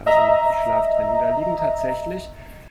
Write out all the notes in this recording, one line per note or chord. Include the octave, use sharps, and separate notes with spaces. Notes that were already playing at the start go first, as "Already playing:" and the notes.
D#5 E5 A#5